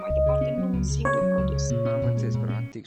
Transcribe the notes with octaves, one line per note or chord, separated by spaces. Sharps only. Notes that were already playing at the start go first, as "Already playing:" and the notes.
Already playing: D#5
C#2
C#3
C#4
F#3
C#2
C#3
C#4 C#5
F#3
C#2
C#3
A#2
C#4
A#2
G#3
A#2
C#4